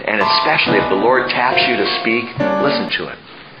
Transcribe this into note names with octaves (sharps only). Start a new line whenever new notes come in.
E5 A5 B5 C6 D6
B3 D4 E4 B4 D#5 G#5
C#6 G6
F4 F#4 A#4 C5 E5 F5
C#6
G3 A#3 C#4 D4 C#5 D5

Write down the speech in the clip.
And especially if the Lord taps you to speak, listen to it